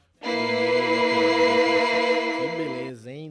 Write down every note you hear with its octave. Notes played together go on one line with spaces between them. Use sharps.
A#3 E4 B4 C7